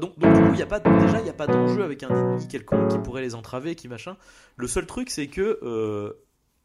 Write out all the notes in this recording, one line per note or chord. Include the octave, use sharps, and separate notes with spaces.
G#1 F#2 E3 A3 E4
G#1 F#2 E3 A3 E4
B2 F#3 B3
B2 F#3 B3
A2 F#3 A3 C#4 G#4